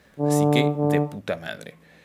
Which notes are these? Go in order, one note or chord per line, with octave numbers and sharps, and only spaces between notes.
D3
D3